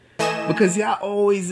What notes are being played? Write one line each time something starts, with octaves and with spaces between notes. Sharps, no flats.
E3 A3 D#5 G#5 E7